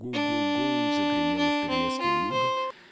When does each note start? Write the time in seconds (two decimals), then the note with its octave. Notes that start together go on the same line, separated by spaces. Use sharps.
0.13 D4
1.37 D4
1.69 C4
2.00 F4
2.32 C5